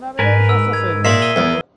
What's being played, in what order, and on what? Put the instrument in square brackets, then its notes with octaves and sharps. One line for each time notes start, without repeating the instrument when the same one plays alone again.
[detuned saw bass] G#2 [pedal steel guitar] A#4 B4 G#5
[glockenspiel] E6
G#6
[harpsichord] A#2 [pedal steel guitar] G#4 A#4 E5 [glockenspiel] C7
[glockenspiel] E6 D#7 G7
[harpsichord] E2 [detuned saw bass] B3